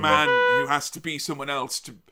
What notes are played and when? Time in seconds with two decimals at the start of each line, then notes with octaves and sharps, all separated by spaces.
0.10 C5
0.26 B4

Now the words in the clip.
man who has to be someone else to